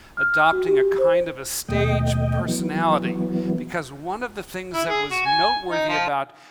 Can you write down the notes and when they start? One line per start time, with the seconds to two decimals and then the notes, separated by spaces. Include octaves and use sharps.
0.17 F6
0.33 F6
0.52 F#4
0.66 G4
0.98 C5
1.68 D#2 B2 A3 D#5 G5
2.48 E3 F#3 B3
4.73 E4
4.88 G#4
5.10 F#4
5.26 G#5
5.69 D#4
5.89 F3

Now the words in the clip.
adopting a kind of a stage personality. Because one of the things that was noteworthy about